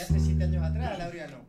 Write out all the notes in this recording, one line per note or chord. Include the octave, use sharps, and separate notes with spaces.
D#2